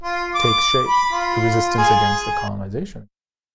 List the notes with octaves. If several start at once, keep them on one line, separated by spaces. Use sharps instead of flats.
F4
D6
B5
F4
G#4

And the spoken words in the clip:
takes shape the resistance against the colonization.